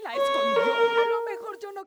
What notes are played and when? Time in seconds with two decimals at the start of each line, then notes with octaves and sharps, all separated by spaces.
0.16 C#5
0.56 A#4